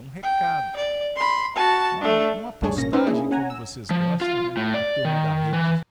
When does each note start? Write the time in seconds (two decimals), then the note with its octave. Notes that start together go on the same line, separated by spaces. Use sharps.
0.23 G5
0.76 D5
1.16 B5 C6
1.56 F#4 A5
2.01 A3 D4
2.62 D2 G2 G3 D4 G#4 C#5
2.76 A1 B2 A#3 C#4 A#6
2.93 C#4 D#4 B4 C5
3.07 A#3 C#4 D4 E4 G#4
3.31 C#4 F#5 G#5 A#5
3.50 E6
3.91 F3
4.21 F4
4.57 A2
4.74 D5
5.05 D#3
5.53 E3